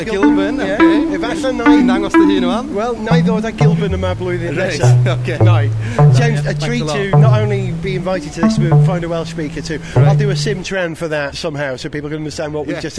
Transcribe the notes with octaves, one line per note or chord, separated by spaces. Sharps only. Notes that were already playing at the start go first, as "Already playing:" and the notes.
D4
E4
D4
E4
D4
E4
D4
E4
D4
D4
B3
E4
E4
D4
B3
A3
E3
F#3
A3
D3
E3
E2
F#2
A2
B2
B2
A2
D3
B2
D3
D3
B2
A2
B2
E3
D3
F#3
D4
A3
D3
D3
E3
B2
D3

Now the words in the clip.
Y Gilbern, ie. okay. Efallai na i... Ti'n dangos dy hun o'n? Well, na i ddod â Gilbern yma blwyddyn Reit, nesaf. okay. No. James, yeah, a treat to not only be invited to this, but find a Welsh speaker too. Great. I'll do a sim tran for that somehow so people can understand what we've just